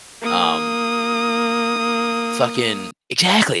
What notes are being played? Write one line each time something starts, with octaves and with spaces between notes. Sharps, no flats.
A#3 D#6